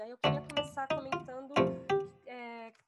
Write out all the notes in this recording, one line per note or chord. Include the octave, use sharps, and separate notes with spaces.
D2 D3 A3 D4
D4
D#4
F4
C2 A#2 F3 A3 F4
G4